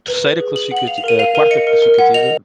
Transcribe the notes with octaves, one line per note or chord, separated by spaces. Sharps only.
B4
B4
G#4
G#4 F#7
F#5
F#7
F5 F7
F7
A#4 D#7
F5 F7
A#4 D#7
D#5 C#7
A#4
A#4
F#5
D#5 F7